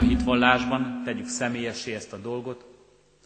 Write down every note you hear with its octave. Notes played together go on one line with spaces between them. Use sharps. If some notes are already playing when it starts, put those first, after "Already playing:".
B3 C4